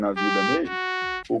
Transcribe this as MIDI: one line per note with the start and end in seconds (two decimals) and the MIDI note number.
0.17 0.56 67
0.67 1.20 66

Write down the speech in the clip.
na vida mesmo. O